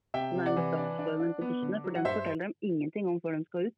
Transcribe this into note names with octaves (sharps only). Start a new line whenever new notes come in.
C3 E5 G5
C3
D5 F#5
E3
D4
D4
D4
B3
D3
F#3
F#5
G2 C5 E5